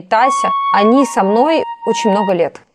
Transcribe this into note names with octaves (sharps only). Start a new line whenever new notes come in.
C#6
C#6
A#5
A#5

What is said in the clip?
и Тася, они со мной очень много лет.